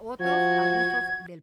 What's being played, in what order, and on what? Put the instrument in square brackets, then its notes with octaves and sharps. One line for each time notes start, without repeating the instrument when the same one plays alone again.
[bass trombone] F3 [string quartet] F#4 [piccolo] G#6